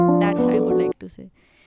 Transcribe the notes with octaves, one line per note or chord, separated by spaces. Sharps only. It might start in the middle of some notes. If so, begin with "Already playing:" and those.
Already playing: F3 F4
D4
D5
B3
A4
F#4